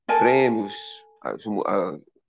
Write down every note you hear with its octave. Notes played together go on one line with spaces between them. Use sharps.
A4 A#4 G#5 A5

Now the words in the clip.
prêmios, as, a,